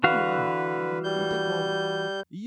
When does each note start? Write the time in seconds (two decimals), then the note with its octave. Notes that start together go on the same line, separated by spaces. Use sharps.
0.04 D3 E3 F#4 B4 F5
1.04 G3 G6